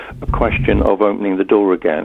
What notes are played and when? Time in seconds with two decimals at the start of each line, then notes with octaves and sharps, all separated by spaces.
0.11 B2
0.28 C#3
0.41 E2
0.53 C3
0.73 B1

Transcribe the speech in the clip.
a question of opening the door again.